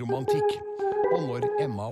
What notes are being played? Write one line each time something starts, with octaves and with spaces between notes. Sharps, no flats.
G4
G#4
G4
G#4
G4 B4
G#4